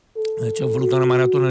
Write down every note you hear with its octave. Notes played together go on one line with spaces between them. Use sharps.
A4
F#4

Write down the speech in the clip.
Eh, ci è voluta una maratona